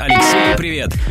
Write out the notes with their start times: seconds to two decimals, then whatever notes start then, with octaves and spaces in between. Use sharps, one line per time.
0.10 F#5
0.15 F#4
0.20 D#4
0.25 D#5
0.30 C5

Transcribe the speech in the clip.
Алексей, привет.